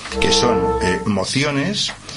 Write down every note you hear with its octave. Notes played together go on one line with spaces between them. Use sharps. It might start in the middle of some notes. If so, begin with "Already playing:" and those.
C2 A4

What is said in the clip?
que son eh, mociones